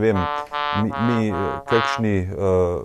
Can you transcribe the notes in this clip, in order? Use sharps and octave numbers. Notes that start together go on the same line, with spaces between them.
D3
D3
C#3
C#3
C#3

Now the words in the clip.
vem. Mi, mi eh, kakšni uh,